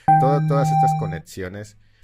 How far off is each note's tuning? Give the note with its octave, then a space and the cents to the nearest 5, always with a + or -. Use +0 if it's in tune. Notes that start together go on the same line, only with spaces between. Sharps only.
D#3 +0 G5 +0